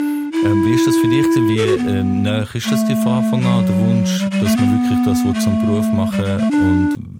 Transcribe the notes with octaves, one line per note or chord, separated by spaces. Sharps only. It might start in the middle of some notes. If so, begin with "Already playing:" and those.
Already playing: D4
E4
A4
F#4
B3
A3
F#3
G3
G3
A3
B3
A3
G3
G3
A3
D4